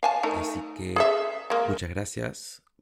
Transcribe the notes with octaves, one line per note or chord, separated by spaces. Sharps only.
F5 G#5 A5
A3 D#4 A#4
G#4 A4 E5
G#3 A#3